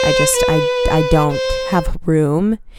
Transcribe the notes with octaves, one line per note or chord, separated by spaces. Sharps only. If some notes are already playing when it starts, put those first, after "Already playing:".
Already playing: C5
B4
C5